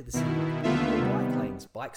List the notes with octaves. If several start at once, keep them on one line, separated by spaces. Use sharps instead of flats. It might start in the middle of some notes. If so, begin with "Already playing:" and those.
B2 D#3 E4
D#2 D3 A3 B3 F4 E5
C3 D#3 G3 B3